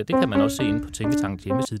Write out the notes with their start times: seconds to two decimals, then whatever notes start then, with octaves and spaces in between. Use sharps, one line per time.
0.13 C4
0.35 C#4
0.59 D4
1.04 D4
1.50 C4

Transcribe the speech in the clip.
og det kan man også se inde på Tænketankens hjemmeside,